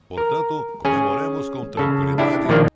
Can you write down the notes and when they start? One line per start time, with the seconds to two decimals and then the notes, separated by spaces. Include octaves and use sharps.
0.18 A#4
0.85 C#4 G#4
1.77 C#3 A4
2.18 D4 E4 G4
2.49 A#2 D#3 F3 A#3 D4